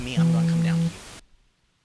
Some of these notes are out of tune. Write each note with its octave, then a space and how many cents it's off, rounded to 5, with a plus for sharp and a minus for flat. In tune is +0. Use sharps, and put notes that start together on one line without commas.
E3 +15